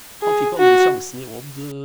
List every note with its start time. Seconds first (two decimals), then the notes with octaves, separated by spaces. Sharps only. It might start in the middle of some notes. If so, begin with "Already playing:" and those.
0.22 G#4
0.57 F#4